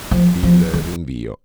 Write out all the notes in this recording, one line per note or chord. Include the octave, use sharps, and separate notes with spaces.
F3
F3
D#3